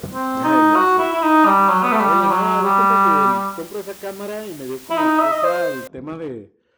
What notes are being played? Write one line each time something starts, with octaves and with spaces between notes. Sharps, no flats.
C4
D#4
F#4
E4
E4
D#4
G3
F#3
B3
A3
G3
G3
F#3
G3
E4
D#4
E5
D#5
C5